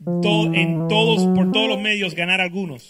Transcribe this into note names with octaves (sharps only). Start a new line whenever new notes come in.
F3
E3
E3
D#3
E3
F#3
C4